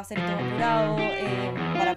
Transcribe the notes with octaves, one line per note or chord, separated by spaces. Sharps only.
F3
B2
D#3
G4
B2
E2
F4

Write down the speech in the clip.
hacer todo apurado em, para